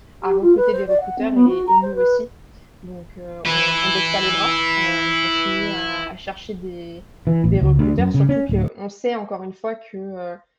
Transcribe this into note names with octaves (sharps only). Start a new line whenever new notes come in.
G4
F4
B4
C5
D5
F#5
C4
B3
F#4
A#5
C5
B4
E4 B4
E3
A1
C#2
D2
F#2
C#3
C#4
D1